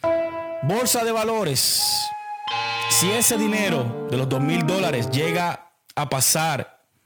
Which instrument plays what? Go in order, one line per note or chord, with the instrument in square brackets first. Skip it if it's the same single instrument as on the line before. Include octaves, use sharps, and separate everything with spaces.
[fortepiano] E4
[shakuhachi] G#5
[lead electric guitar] A#4 C6
[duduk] D4
G3
A#3
D3
C4
A#3
D#4
D3
C3
G#4